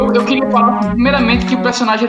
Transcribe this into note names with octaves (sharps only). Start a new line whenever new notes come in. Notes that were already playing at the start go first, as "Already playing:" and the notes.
Already playing: G#3
F#3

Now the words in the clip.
Eu, eu, queria falar, assim, primeiramente, que o personagem